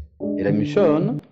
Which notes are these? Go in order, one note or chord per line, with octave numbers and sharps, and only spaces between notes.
G#3 D4
D3
G#3 D4
D3